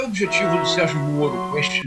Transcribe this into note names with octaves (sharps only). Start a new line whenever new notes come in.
E3 E4 F#4 E5 A#5
F#3 C6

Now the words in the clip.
o objetivo do Sérgio Moro com este